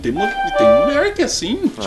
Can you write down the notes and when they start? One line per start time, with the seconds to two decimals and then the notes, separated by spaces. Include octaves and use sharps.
0.17 G5
0.54 D5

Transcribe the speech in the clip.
tem, mu- e tem mulher que é assim, É.